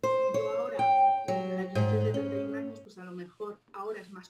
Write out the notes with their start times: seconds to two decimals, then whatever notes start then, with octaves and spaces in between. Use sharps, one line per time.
0.03 C5
0.34 C#5
0.79 G5
1.28 F#3
1.75 G#2
2.14 C#4